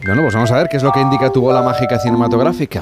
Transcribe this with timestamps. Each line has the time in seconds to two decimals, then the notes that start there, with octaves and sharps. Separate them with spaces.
0.02 G6 C7
0.40 E5 B6
0.86 F5 G5 A#5 C#6 D6
1.20 G4
1.48 D5 D#5 F#5 E6
2.07 B3 F4 A5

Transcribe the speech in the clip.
Bueno, pues vamos a ver qué es lo que indica tu bola mágica cinematográfica.